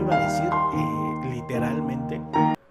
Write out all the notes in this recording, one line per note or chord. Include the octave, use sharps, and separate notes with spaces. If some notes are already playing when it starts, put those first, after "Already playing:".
Already playing: D#2 D#3 G3
F5
C6
D#2 D#3 A#3
D#2 D#3 A#3
D#3 A#3 A#5